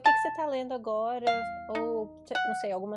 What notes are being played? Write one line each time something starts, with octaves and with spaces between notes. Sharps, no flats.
A5
F5
D#4
F#5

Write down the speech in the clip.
que, que você está lendo agora, ou não sei, alguma